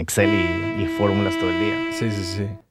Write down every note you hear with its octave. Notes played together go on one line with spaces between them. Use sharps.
E4
E4